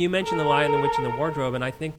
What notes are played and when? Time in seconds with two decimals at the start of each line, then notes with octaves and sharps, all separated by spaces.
0.22 A4 A#4 A#5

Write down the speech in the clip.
you mentioned the Lion, the Witch, and the Wardrobe, and I think